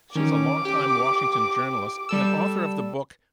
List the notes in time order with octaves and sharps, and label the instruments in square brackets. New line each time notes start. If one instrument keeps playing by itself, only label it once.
[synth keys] D#3 C#4 [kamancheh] D6
[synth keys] G4
G3 A4 E6